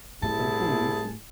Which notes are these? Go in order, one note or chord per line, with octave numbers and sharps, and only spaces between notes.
C2 A2 E4 G#4 A5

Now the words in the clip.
Então, com isso,